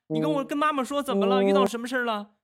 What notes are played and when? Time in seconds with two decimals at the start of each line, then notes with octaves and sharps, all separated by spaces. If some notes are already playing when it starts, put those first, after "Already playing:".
0.10 D#3
1.11 G3